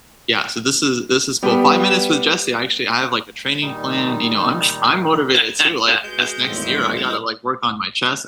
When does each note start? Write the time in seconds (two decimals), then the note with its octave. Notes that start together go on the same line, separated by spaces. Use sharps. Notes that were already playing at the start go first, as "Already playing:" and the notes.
1.43 G3 B3 G4
3.61 A#2 D#3 G3 D#4
6.04 G#3 F#4 B4 G6
6.42 G#1 E2 A2 G3 E4 C6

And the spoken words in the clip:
yeah, so this is this is cool. Five minutes with Jesse. I actually I have like a training plan. You know, I'm I'm motivated too. Like this next year, I gotta like work on my chest.